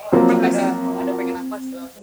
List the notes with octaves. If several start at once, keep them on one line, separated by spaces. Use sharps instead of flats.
F3 F#3 A#3 C4